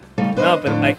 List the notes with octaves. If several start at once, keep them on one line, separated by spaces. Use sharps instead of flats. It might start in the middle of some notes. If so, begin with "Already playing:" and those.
C#3 G3 A3 D#4
D4 B4 C5 D5 D#5
F2 A2 D3 D4